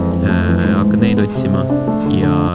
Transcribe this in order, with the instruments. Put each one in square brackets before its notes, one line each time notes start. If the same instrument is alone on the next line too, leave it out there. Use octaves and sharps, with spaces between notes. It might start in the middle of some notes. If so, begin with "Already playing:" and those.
Already playing: [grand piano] F2 E3 G#3
F2
A3
E3
G#2
G#2
B3
G#3
C3
C3
D4
A3
D3
D3